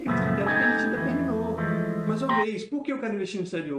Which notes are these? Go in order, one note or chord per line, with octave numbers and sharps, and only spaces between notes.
F#2 A#2 C#3 F3 A3 B3
A3 D#4 G4 D#5 G#5
F2 E3
E3 F3 G#3 A3
G4 G5 A#5 C6